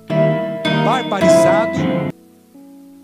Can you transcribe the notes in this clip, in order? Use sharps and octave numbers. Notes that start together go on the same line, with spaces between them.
D#3 G3 A#3 E4
D#3 G3 A#3 D#4
F#2 D3 F3 G#3 C4 E4
F#2 D3 F3 G#3 C4